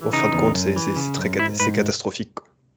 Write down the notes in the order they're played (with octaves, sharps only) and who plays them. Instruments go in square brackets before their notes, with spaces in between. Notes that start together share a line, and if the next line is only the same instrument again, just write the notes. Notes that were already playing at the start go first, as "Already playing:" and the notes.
Already playing: [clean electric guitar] E3
C#3 D#4
E2
F#2
E3
C#3
F#2
G#2 E4
G#2 B4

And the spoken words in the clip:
au fin de compte c'est très c'est catastrophique.